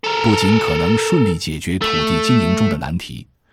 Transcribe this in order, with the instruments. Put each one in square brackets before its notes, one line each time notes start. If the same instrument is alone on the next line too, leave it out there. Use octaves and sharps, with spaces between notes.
[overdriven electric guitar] A4 A#4
A3